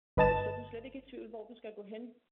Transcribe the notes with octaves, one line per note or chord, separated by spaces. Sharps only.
G1 B4 D#5 A5 A6 E7